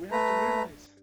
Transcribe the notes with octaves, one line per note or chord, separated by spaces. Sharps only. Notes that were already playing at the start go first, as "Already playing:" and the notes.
A3 B4 A#5